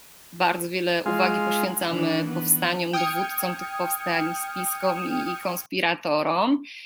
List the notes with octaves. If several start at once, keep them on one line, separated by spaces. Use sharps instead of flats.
G#3 F4
D#3 E3 D4
B3
G5 D#6 F6 G#6 C#7